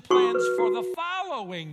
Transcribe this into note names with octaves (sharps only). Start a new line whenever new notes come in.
F#4 C#6
B4
F#4